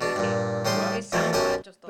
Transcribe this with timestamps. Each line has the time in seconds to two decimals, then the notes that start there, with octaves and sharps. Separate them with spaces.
0.01 B2 D4
0.16 G2 A#2
0.65 A2 G3 G#4 C5 C6
1.12 E2 B2 F3 A3 C4
1.33 B1 F#2 G4 F#5 G#5 A5